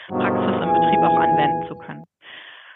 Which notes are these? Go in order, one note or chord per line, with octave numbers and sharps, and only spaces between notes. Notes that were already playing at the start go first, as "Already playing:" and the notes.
G2 B2 D3 D#3 F3 F#3
A#1 E2 E3 G#5